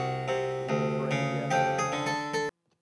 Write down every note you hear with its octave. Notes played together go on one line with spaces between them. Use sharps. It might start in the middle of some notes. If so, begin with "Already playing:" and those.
Already playing: C2 F#4
C3
D2
C#3
F2 G4
G#4
D3
A4
A4